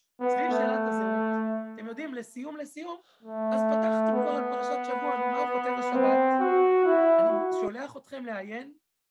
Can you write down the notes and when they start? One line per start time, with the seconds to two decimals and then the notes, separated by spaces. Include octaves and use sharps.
0.20 B3
0.50 A3
3.23 A3
4.13 B3
5.95 C4
6.40 F#4
6.85 E4
7.29 F#4